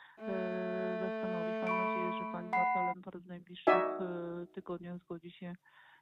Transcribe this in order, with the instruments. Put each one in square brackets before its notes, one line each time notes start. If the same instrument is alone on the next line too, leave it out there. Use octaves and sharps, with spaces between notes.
[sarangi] A3
[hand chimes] B5 C#6 D7
F#5 B5 C7
[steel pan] D#4 F#4 D5 E5 G#5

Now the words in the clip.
e, zastanowić. Mam nadzieję, że pani Marta Lempart w najbliższych tygodniach zgodzi się